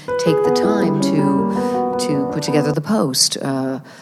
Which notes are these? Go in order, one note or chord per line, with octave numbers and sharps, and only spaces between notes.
B4
G#4
B3
E4
G3
C#4
G3
A#3
B3
F#4
B3
D4
D4
B3